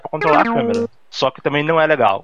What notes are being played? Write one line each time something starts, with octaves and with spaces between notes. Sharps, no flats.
G#4
A4
D4
D#4
A#3